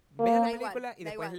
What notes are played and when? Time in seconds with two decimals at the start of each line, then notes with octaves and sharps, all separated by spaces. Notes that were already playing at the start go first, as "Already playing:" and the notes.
0.19 A#3